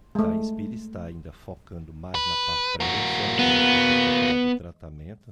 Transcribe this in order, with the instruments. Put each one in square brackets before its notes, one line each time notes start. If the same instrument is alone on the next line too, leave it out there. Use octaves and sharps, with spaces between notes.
[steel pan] G#3 A3
[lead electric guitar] B4
A#3 F#4
[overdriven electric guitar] B3